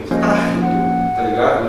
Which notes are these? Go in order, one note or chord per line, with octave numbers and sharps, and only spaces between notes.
F3 A#3 C#4 D#5
F#5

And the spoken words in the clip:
Você tá rindo, tá ligado?